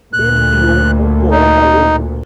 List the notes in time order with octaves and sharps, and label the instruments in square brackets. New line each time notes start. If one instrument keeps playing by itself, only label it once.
[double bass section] D2 A#2 [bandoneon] F#6
[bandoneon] D#4